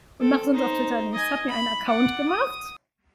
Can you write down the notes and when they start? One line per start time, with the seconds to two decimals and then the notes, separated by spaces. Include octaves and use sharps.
0.20 C4 A4
0.52 D#4 C5
1.13 D#5 G#5
1.49 B5
1.86 D5 F#5
2.28 D#6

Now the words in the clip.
und mache sonst auf Twitter nichts. Hab mir einen Account gemacht.